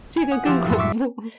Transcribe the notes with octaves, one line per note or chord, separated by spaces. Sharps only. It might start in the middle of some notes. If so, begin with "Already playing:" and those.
G#5
F#5 D#6
F3 C4 D4 E4 F#4 G4
B1 F#2 A2
C#6 D6 E6 B6 C7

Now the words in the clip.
这个更恐怖。